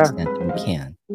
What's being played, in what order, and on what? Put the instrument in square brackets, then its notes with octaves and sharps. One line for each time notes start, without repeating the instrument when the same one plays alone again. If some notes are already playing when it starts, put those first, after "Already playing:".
Already playing: [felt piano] G2 F3 G#3 C4 F4 G#4
B4
C5
F5
D#5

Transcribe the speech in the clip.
extent that we can.